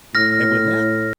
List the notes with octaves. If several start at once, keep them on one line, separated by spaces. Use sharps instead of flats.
A2 F6 A#6